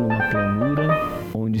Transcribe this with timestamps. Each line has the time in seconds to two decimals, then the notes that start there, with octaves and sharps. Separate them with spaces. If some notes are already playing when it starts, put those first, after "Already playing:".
Already playing: D4 F4 A4 C5
0.10 A5
0.20 G5
0.35 D#5
0.61 D5
0.78 D5
0.89 D#5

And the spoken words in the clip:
numa planura onde